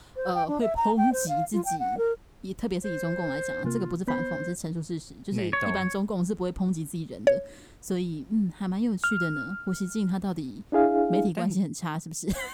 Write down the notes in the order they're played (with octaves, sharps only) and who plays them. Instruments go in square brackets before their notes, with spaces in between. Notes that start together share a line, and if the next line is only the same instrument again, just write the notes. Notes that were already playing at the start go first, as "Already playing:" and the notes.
[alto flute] C5
G5
D4
E5
A#5
G5
C5
F5
F4
G5
F#5
A#4
[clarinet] C5
[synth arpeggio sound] C3 A#3 [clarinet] F4
[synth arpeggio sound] B3 B5 [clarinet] C5
[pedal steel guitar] C#5
[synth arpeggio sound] C#5
[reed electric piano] F6
D4 E4 G#4 F5